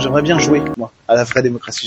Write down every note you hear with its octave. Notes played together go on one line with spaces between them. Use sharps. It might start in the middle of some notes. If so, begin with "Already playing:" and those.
Already playing: C#2 C#3 G#3 C#4 F#4
D#2 D#3 A#3 C#4 F#4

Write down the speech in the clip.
J'aimerais bien jouer, moi, à la vraie démocratie.